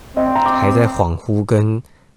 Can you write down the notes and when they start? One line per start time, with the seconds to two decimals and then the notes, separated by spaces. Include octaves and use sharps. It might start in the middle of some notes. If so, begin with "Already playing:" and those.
0.16 C4 D#5
0.26 D5
0.35 A#5
0.46 D6